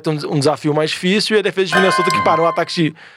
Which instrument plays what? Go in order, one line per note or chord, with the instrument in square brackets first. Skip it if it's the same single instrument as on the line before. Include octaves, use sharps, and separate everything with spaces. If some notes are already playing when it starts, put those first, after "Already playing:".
[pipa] F4 D#5 F#5 [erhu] C6 [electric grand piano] F#6 G6 A6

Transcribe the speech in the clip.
ter um, um desafio mais difícil. E a defesa de Minnesota que parou o ataque de,